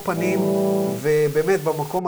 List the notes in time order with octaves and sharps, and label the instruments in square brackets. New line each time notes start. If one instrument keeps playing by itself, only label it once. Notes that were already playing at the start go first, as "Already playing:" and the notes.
[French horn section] A2 E3 G3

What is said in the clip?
פנים, ובאמת במקום